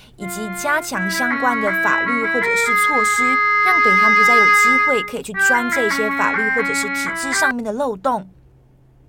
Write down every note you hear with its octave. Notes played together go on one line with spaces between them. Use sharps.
F4
E4
E4
C#4
C#4
E4
E4
C#4
E4
A#4
G#4
G#4
G#4
G4
F4
E4
C#4
C#4
C4
C#4
C#4
E4
G4